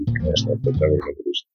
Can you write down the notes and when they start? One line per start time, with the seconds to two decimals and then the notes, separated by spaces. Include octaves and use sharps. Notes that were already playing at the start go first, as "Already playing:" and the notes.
0.07 D1 A#2
0.20 D#2 F3 A#3
0.36 A2 C3 C4
0.64 C3 B3
0.76 F2 D3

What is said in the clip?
конечно, это довольно грустно.